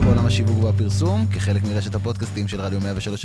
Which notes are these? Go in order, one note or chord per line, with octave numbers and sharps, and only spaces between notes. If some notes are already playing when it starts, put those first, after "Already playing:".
G2 B2